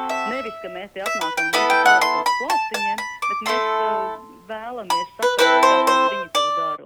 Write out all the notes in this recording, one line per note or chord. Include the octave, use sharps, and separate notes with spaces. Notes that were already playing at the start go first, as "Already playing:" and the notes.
Already playing: C4 F#4 A4
E5
E5
B4
G5
B3 E4 A4 B5
G5
F#5
C6
B5
A5
A5
B5
D6
A3 E4 A4 C6
B5
B4
C4 E4 A4 B4
C5
C5
D5